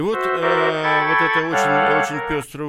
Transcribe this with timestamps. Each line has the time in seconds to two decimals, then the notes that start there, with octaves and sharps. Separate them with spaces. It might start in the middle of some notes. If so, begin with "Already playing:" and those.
0.13 F#4 C5 E5
0.42 F#4 A#4 C5 D5 E5
0.83 A4 G5 B5 C#6 G#6 A6
1.52 G3 A4 C#5 F5 F#5
2.12 A#4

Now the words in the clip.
вот, вот эта очень, очень пестрая